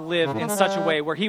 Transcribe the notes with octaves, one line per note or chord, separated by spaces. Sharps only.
C#3
A2
A#3
G#3
G3